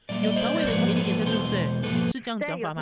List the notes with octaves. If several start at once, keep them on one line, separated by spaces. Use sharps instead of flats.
A#2 G3 A#3 D5
D#5
C5 D5
C5
G#2 F3 A#3 B4 C#5
A4 B4
E2 B2 G#3 C5
G#2 F3 A#3 A4 B4